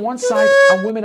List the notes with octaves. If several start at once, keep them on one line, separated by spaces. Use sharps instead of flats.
B4
C#5